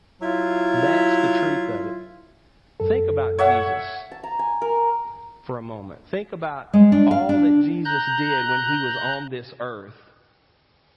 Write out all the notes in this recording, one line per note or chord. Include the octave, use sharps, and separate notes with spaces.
F#3 E4 F4
F#2 A4
C#5 E5 F#5
A5
A#5
G#5
A#4
G#3
D4
F5
D4
A#5 F#6 G6